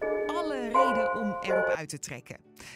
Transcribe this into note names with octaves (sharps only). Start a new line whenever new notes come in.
D4 G#4 D#5
C5 F5 G#5 C6
G4 C5 D#5 G#5